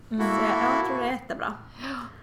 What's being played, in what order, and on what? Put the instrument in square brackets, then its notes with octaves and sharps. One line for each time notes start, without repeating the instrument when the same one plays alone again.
[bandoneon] A#3 E4 F#4 A4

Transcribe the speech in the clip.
Mm. Så jag, jag tror det är jättebra.